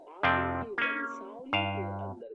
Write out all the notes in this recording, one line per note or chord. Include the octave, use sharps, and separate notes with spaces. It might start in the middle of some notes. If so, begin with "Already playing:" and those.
F2 C3 F3 C4 D4
A#3 C#4
G2 F5